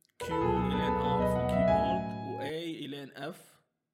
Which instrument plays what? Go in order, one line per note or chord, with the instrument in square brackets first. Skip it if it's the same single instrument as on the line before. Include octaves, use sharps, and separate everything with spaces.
[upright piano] B4
A4
[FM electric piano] C#2 B2 F#3 B3 [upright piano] G#4
[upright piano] A4
[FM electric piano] C#2 B2 F#3 B3 [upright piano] B4
[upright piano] A4
[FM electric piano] C#2 B2 F#3 B3 [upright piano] B4
[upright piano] D#5
[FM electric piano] C#2 B2 F#3 B3 [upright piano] F#5
[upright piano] E5
[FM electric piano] A2 F#3 A3 C#4 F#4 [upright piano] G#5